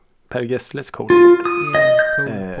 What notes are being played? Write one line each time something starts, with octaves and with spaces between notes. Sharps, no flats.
F4
D#6
D#5
G6